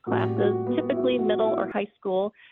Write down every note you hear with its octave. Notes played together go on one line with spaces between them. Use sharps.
A2 G3 F#4
G4
F#4
B3
E4
F#4
F#4
E4